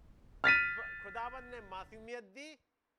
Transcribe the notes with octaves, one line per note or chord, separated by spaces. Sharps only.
F6 A6 B6 D#7